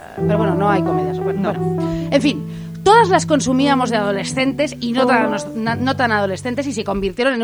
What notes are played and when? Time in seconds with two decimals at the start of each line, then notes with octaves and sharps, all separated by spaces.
0.18 F#2 E3 G4
0.35 E4
0.52 D4
0.69 E4
0.86 F#4
1.21 G4
1.55 G2 E3 F#4
1.78 E4
2.01 D4
2.24 A3
2.93 G2 E3
3.60 B3
4.30 D2 D3
4.98 B3
5.21 D4
5.66 G2 D3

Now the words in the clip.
pero bueno, no hay comedias. Bueno, No. bueno. en fin, todas las consumíamos de adolescentes y no tan, no tan adolescentes y se convirtieron en